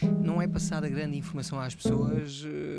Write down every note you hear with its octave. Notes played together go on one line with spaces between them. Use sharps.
E3 G3 G#3
C2 B2 A3